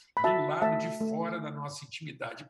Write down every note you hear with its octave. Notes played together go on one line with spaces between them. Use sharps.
B5
F#4 E5 A5
A3 E5 A5
A3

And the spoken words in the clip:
do lado de fora da nossa intimidade.